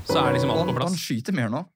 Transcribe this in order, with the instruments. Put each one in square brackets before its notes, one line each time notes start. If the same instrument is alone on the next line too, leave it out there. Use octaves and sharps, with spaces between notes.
[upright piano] F#2 D#3 F#3 B4
C#5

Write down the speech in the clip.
Så er liksom alt han, på han skyter mer nå.